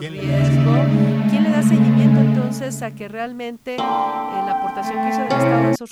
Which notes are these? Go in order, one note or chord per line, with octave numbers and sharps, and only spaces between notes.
D#2 C#3 D#4 D5 E5
C#3 G#3 A3
D3 A#3 C4 G4 G5
A3
A2 C3 C#4